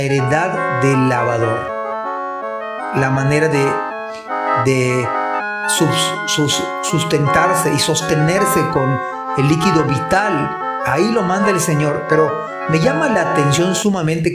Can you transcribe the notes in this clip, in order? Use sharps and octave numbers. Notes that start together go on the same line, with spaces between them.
G#5
A3 F#5
C#4 F#4 C5
A3 A4
C5
C#4 F#4
D#5
A3 C#5
G#4
A4
C#4 F#4
A3 C#5
D#5
C4 D#4 G#4 F#5
G#5
A3 G#5
A5
C4 D#4 G#4 C6
A5
A3 G#5
E5
C4 D#4 G#4 F#5
E5
A3
E5
C4 D#4 G#4
F#5
A5
G#3 G#5
A5
C#4 F#4
C6
G#3
C#4 F#4
G#3 C6
C#4 F#4 C6
A5
G#3 A5
A5
C#4 F#4 G#5
F#5
C4 C5
A4
F#4 C5
C4 A4
A4
G#4
F#4
A4
C5
C4 A4
F#4 A4
C4 A4
C#5
F#4 G#4
A4
A3 C#5
C5
A4
C5
C#4 F#4
A3 C#5
D#5
C#4 F#4 E5
G#5
F#5
A3 G#5
A5
C#4 F#4 A5
G#5
A3